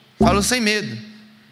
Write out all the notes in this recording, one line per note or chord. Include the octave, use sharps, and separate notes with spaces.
D2 C3 A#3 D4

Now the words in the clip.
falo sem medo